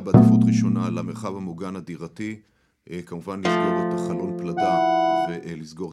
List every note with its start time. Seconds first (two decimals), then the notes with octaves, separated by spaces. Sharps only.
0.14 A#2 F#3 A3 B3
3.45 F3 A3
4.57 E4 F#5